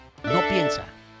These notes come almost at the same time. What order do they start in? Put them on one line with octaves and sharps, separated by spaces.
D4 E5 A4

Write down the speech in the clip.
no piensa